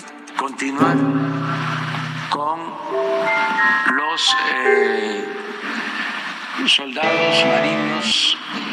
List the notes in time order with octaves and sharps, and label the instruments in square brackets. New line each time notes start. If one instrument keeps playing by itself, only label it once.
[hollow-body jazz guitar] B2 D#3 C4 C#4 G4 G#5
[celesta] G4 E5
A5 F6 C7
C6 E6 G#6 A#6
G5 C6 A6
G4 G#4 G5 G6 C7
[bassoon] E3 [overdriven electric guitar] A3 D5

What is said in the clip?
continuar con los eh, soldados, marinos,